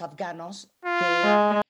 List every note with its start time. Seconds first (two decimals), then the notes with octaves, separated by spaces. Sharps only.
0.85 F4
1.23 G#3